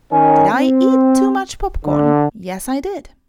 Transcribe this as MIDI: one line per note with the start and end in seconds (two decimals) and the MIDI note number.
0.12 0.47 51
0.12 0.47 61
0.12 0.47 80
0.53 1.38 60
1.85 2.28 50